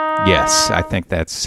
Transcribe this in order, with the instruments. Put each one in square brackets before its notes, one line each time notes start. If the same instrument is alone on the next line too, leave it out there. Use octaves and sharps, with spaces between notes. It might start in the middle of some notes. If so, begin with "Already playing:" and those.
Already playing: [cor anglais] D#4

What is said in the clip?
Yes, I think that's